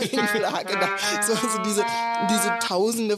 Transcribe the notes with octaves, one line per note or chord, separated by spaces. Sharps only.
G#3
F#3
G3
G#3
A3
A#3